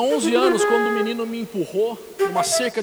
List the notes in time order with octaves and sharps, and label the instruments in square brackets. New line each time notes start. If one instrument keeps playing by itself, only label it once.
[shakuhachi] A#4
E4
F4
G4
F4
G#4
G4
F5
E5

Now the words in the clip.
11 anos quando o menino me empurrou numa cerca